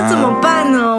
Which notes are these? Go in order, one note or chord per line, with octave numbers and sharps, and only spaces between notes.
A#2 G3 C4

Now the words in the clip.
那怎么办呢？